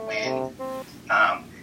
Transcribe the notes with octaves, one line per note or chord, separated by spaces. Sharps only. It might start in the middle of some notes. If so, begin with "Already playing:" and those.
Already playing: A3
C3
C4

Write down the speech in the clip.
when um,